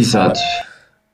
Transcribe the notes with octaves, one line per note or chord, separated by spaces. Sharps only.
F#5
F5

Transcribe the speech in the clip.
Exato.